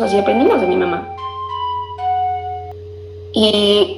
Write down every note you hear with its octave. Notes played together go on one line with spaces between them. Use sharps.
G5
C6
B5
F#5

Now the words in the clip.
así aprendimos de mi mamá. Y